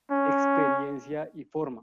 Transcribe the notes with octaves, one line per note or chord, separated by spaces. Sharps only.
C#4